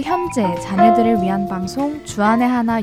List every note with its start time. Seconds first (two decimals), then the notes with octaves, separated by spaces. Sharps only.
0.06 G5 B5
0.43 E4 C5
0.77 F4 E5
1.51 A#4
2.25 F#4 E5